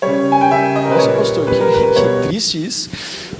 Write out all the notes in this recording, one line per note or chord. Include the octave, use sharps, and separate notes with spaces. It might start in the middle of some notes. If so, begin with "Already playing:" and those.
C#3 G3 C#5
G#5
G5
C#3 G3 E5
D#5
A#4
B4
A#2 G3 C#5
A#2 G3 B4
A#4
B4
B2 G3 C#5